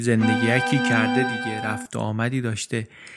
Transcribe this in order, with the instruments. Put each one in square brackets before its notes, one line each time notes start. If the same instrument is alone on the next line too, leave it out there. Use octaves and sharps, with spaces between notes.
[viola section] B3 G5